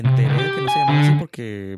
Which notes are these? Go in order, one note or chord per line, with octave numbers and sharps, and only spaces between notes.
C3
C#2
G4
G#5
D3